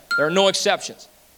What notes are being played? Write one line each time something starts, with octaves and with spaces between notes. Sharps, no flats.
F6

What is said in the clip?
There are no exceptions.